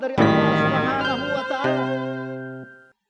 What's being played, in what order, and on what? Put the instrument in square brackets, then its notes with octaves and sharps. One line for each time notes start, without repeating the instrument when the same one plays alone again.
[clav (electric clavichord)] G#1 F#2 G3 [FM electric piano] A2 E3 B6 [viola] D#3
[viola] C5 [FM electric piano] F6 G6
[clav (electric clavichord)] C3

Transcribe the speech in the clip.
dari Allah Subhanahu wa taala.